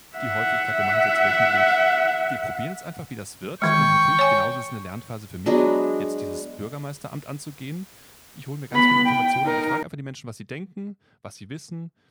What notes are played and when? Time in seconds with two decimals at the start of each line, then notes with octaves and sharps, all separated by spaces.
0.17 E5 F#5
3.62 D#3 E3 G#3 G5 C#6
4.19 C#5 G#5
5.46 F#3 G#3 B3 D4
8.71 B3 B5
9.06 G5
9.43 D#4 A#4